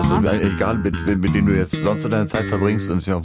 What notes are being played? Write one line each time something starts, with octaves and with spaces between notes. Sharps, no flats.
C#2
E2
E2
E2
D#2
D#3
G2